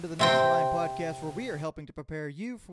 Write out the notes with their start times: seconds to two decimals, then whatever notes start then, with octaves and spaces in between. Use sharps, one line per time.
0.19 C3 C4 G5